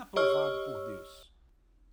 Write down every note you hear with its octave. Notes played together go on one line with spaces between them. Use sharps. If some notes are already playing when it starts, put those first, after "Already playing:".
G4 C#5 D#5 C#6 E6 F6